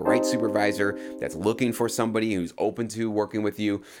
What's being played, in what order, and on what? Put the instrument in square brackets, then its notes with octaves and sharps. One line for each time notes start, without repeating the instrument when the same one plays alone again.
[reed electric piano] C4 D#4 G4 C5 A5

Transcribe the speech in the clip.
right supervisor that's looking for somebody who's open to working with you.